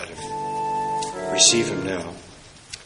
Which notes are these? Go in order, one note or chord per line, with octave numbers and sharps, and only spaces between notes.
G1 E2 D3 A5
F#1 D3 F#3 E4 A#4 E5
D3 E3 G#3 A#3 F4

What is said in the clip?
Adam. Receive him now.